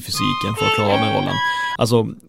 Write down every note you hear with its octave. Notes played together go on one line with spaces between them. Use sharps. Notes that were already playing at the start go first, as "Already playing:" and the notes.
C6 D#6
A4 F7
C#4 G5
B5 G#6